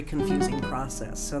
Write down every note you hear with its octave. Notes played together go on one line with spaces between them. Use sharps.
A2 G3 D#4 G4
F#4
F#4
A4
B4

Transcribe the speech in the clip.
confusing process. So